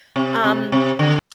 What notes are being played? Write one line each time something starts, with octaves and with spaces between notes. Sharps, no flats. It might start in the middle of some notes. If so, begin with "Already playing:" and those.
C3
C3
C3
D3